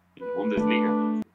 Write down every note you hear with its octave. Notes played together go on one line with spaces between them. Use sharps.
B4
A3 D4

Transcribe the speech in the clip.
en la Bundesliga.